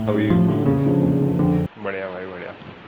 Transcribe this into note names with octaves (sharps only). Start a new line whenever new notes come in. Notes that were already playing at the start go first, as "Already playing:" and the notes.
Already playing: A2
G3 C#4 E4
A2 F3
D3 G3 C#4 E4
E2 C#3
D3 F3
E2
D3 F3
F2 D3